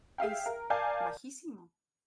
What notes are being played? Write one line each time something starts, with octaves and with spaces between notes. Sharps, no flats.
G#4 E5 F5 G5
A#4
A#4 D5 F5 G#5 A5 G6